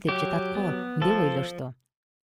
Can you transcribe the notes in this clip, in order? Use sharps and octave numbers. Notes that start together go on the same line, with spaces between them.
F#3 G4
B3
F3 A4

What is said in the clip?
деп жатат го деп ойлошту.